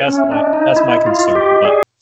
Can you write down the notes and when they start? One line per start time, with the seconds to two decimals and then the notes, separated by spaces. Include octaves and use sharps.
0.08 C#4
0.17 E5
0.31 D4 D#5
0.53 D#4
0.76 E4
1.06 F4
1.35 G4
1.65 G#4 D5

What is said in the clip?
that's my that's my concern. But